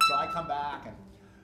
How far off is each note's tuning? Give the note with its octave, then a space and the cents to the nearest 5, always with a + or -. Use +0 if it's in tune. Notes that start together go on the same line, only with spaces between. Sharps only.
E6 +5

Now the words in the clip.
So I come back, and